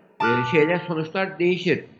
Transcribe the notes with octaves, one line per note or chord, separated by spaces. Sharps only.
A5 D6 F6 F#6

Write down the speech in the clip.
e, şeyler sonuçlar değişir.